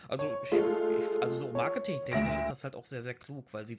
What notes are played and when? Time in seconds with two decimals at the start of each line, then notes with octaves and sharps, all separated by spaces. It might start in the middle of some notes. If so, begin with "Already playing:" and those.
0.19 C#5
0.52 G#3 A3 F4
1.55 C#5
2.12 D2 E5 A#6 D7